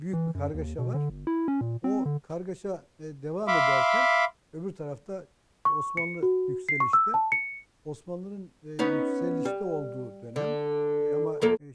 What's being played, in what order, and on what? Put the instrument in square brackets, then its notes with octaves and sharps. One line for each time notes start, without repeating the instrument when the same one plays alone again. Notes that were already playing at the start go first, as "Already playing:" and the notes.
[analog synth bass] E3
F#2
D#2
B2
D3
G1
E4
C#4
A#2
C4
D3
[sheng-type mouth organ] E5 F5 B5 C6 D6
[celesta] C#6
C#7
F#4
C7
C#6
E6
A5
C#7
[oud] B3 C#4 D#4
G3
D3
F2 A#3 A4